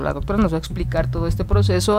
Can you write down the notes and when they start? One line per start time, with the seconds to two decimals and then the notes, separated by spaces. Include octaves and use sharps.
0.09 D3
0.20 C#3
0.31 C3
0.41 C#3
0.70 A#2
0.81 B2
0.98 B2
1.17 A#2
1.29 G#2
1.41 G#2
1.52 G2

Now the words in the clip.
la doctora nos va a explicar todo este proceso,